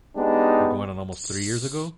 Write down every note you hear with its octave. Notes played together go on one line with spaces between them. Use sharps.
G#3 B3 D4 D#4 G4